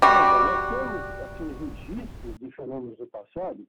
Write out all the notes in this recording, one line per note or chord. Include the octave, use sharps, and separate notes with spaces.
G3 F#4